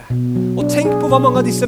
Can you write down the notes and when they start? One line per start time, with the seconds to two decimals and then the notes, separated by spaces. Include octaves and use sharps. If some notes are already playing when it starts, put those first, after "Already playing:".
0.10 B2
0.36 F#3
0.61 D4
0.85 G#4
1.10 B2
1.35 F#3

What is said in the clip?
det. Og tenk på hva mange av disse